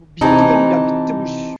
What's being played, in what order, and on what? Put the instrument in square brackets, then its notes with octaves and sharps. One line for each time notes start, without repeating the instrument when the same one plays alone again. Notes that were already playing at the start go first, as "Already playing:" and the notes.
[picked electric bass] C3 [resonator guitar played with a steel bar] E3 D#4 [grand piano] C4 G4 A5